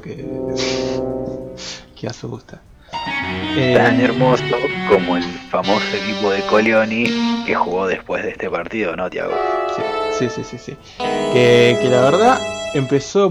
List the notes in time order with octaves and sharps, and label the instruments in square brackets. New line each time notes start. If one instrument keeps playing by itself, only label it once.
[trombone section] B1 C3
[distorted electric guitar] A#5
C#4
F#2
D#4
E5
C4
G4
D2
F#4
F#3
C4
G3
A#3
[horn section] F4 F#4 G#4 D5 E5
G#2 E4 A4
[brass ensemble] G2 G#3 [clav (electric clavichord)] D#3 B3 [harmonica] E5